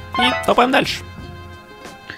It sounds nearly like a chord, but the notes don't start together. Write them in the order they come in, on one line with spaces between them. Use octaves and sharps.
C6 F#5 A5 D#6 E5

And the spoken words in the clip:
И топаем дальше.